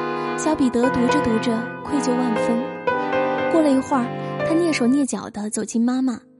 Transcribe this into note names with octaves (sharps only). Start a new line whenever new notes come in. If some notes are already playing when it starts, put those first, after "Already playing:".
Already playing: D#3 B3 F4 G#4 B4
C3 F3 B3 F4 B4
B4
F3 B3 D#4 G#4
C5
D#3 B3 D4 G4 B4
C5
C5
D3 G3 C4 F4
D5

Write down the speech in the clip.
小彼得读着读着，愧疚万分。过了一会儿，他蹑手蹑脚的走进妈妈，